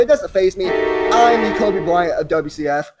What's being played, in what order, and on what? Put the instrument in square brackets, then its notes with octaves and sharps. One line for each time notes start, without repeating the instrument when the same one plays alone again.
[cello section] D#4 F#4 G4 A4 A#4 E5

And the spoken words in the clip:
It doesn't phase me. I'm the Kobe Bryant of WCF.